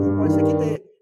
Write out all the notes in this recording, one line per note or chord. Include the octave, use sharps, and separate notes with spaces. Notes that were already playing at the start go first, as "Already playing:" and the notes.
Already playing: G2
D#3